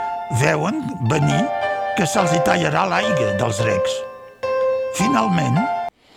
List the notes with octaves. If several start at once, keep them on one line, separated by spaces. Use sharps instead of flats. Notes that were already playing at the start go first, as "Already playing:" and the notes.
Already playing: F5 A5
A5
G5
F5
D5 G5
D5 G5
G5
C5 F5
C5
D5
C5
C5
G5 C6
F5 A5